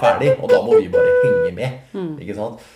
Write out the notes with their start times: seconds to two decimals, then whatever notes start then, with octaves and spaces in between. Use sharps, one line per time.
0.03 D5
0.26 C5
0.49 B4
0.71 A4
0.93 B4